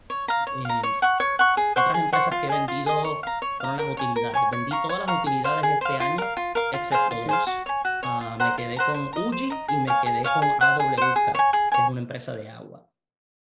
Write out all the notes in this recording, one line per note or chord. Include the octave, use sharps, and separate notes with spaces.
C#5
F5 A#5
C#5
F5 A#5
C#5
F#5 C#6
C#5
F#5 C#6
G#4
C5 F#5 C#6
G#4
C5 F#5 C#6
F4
G#4 D#5
F4
G#4 D#5
C#5
F5 A#5
C#5
F5 A#5
A#4
C#5 G#5 C#6
A#4
C#5 G#5 C#6
C#5
F5 A#5 C#6
C#5
F5 A#5 C#6
G#4
C5 F5
G#4
C5 F5
F4
A#4 F5
F4
A#4 F5
F4
G#4 C5 F5
F4
G#4 C5 F5
F#4
C#5 G#5
F#4
C#5 G#5
F4
C5 F#5 A#5
F4
C5 F#5 A#5
C5
D#5 A#5
C5
D#5 A#5
G#4
C#5 F5 G#5
G#4
C#5 F5 G#5
G#4
C5 F#5
G#4
C5 F#5
G#4
C#5 G#5
G#4
C#5 G#5